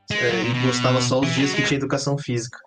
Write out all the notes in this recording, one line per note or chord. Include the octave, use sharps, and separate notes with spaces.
G#3
F#3
A#2
B2
E3
G#3
F#3
G#3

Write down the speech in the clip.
é, e gostava só os dias que tinha educação física.